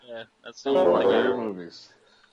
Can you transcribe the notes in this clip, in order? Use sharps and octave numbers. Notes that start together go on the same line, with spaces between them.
C#3
F#3
F2
F#2
G2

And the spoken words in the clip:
Yeah, that's the only One of my thing I favorite movies.